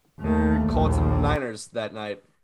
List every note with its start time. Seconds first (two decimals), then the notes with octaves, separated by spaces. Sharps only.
0.19 D#2 A3
0.69 A#1 D#2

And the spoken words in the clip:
uh, Colts and Niners that night.